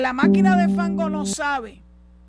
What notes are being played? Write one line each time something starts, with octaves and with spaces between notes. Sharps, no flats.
G3